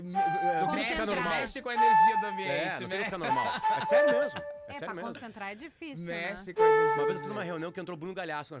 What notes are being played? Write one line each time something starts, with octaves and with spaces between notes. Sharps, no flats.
G5
A5
A5
B5
A5
D5
A4